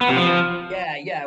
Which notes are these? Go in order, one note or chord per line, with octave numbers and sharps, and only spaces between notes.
B3
C3
F3